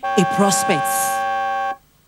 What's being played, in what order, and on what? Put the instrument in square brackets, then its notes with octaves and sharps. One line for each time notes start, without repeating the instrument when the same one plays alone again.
[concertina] C#5 G5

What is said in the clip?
a prospect.